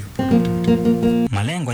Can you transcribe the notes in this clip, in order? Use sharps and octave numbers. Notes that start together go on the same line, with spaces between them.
C4
A#2 F3 A#3
A#3
A#3
A#3